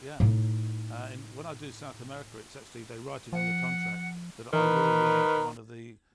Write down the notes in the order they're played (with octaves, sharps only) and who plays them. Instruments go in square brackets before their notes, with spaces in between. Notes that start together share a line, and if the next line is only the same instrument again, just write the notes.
[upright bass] A2 D#4
[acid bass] F3 [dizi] F#5
[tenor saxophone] D#3 [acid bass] E3 [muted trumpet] B4 [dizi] A#5